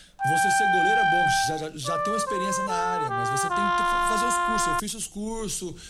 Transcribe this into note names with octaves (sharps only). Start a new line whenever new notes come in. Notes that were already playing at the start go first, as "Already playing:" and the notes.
G5
D5
C5
A4
G4
F4